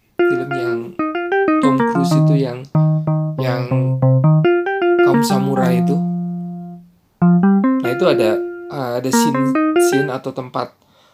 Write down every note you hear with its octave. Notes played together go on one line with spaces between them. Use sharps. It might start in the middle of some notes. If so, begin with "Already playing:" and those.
F4
F4
D#4
F4
G4
D#4
C4
A#3
F3
D#3
D#3
D#3
C3
C3
C3
D#3
F4
G4
F4
F4
A#3
G3
G3
F3
F3
G3
C4
F4
A#3
C4
D#4
F4
G4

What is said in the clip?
film yang Tom Cruise itu yang yang kaum samurai itu. Nah itu ada ada scene scene atau tempat